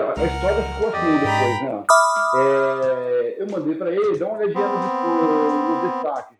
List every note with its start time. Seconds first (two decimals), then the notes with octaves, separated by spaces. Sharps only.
0.17 C#2 A#4 F#5 F6
0.93 E2 G4 D5 D#5
1.25 G#2 G5 A#5 B5
1.89 E5 B5 D6 D#6 F6
4.55 B3 C4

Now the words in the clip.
a, a história ficou assim depois, né? É, eu mandei pra ele, dá uma olhadinha nos, no- nos destaques,